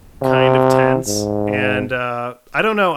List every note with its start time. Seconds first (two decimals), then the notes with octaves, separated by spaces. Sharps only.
0.22 C3
1.07 G#2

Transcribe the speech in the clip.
kind of tense and uh, I don't know.